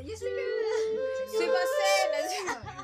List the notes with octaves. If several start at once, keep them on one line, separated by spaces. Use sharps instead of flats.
G4
A4
A4
C5
A4
A#4
C5
D5
D#5
F#5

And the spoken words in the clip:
¿Y este qué? Señor, Suimasen, así.